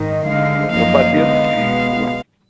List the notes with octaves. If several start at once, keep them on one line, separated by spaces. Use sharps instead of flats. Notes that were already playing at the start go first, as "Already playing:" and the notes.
Already playing: G#2 D#3 D#4
D3 G#3 D#4 F5
F#2 F3 A#3 D#4 F5
D3 G#3 B3 D#4 F5
B2 G#3 B3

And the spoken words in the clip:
de nuestros patios, y bueno,